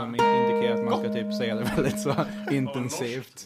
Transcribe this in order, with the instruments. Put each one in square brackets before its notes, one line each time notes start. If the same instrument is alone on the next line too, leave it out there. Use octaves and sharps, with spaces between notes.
[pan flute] G#3 [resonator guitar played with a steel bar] A#4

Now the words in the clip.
som in indikerar att man ska typ säga det väldigt så intensivt.